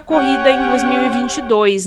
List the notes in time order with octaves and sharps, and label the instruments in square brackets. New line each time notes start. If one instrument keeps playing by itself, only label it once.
[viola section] C#4 G4 C#5 F#5 G5